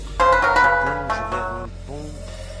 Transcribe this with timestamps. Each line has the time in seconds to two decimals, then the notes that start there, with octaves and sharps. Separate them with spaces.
0.20 C#3 C5
0.32 B4
0.42 F#3 A#4
0.56 B4
0.64 C#3
0.86 C#3
1.10 A3
1.32 F#3